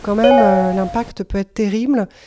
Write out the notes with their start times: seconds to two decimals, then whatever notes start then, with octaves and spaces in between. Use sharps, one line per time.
0.24 C#5
0.31 G#5
0.38 F5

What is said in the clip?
quand même l'impact peut être terrible